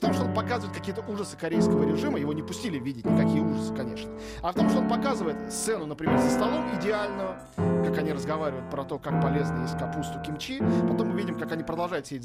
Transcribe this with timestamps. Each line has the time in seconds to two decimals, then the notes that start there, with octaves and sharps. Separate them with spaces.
0.02 G2 D3 F#3
1.53 F#2 C#3 F3 A3
3.04 G2 E3 A3
4.55 D#2 D3 F#3 A3 C#4
6.06 C2 C3 D#3 G3 B3
7.58 F2 C3 D#3 G#3
9.09 E1 D#2 D#3
10.60 A2 F3 A#3